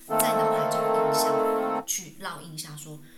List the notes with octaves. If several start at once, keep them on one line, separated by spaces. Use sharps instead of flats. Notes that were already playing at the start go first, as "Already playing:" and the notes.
D#3 A3 A#3 C4 A4